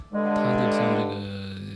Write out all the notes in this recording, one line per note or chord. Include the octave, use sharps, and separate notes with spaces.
G2 D3 G#3